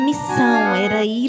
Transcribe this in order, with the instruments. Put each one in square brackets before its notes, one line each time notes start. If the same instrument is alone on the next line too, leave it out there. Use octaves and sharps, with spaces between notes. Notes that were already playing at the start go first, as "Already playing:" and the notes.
Already playing: [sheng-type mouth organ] A#5
D4
F#4 G#5
D4
F5
B3 F#5
G#4